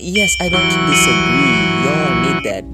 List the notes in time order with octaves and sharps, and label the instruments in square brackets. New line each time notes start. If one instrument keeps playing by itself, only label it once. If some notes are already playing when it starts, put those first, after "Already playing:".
[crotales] D7 F#7 G7
[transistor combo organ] E3 F#3 C#6 [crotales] E6 G7
[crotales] C#7 D#7 F#7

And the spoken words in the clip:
yes, I don't disagree. Y'all need that,